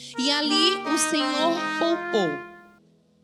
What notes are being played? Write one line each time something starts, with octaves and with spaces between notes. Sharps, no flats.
A#4
G4
D#4
C4
D#4
F4